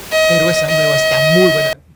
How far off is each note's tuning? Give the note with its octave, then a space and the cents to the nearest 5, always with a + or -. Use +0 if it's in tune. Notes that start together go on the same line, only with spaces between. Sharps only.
D#5 +30
D#5 +35